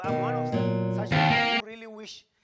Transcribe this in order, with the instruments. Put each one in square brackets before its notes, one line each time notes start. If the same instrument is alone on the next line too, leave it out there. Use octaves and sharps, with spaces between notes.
[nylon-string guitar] B2 D#3
A#2 F#3
[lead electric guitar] D#2 [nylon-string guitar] C4 F5
[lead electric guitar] A#3